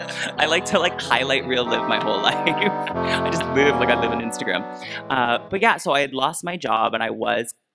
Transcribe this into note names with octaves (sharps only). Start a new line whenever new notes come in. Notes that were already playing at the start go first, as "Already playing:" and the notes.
Already playing: C3 E3 G3
E2 B2 G#3 B3
F2 C#3 E3
F3 A3 C4 D#4 G4
D3 G3 B3 D#4
F2 C3 F3 A3
E2 B2 G3 A#3 C#4
F#3 B3 D4
A2 E3 G#3
A2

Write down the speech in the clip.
I like to like highlight real live my whole life. I just live like I live in Instagram. Uh, but yeah, so I had lost my job and I was